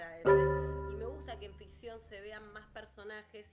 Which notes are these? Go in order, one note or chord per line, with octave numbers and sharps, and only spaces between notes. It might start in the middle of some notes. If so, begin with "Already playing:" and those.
D2 D3 G4 C#5 B5 A6